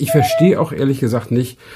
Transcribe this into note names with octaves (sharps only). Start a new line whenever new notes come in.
E5
F#5
E5